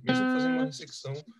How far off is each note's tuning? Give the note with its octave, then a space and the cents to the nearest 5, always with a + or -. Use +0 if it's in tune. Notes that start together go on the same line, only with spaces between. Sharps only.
C4 -40